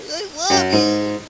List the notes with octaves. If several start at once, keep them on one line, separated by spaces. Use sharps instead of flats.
F#2
G#2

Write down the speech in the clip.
I love you.